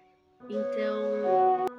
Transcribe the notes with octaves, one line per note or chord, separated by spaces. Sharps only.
C#5
F#4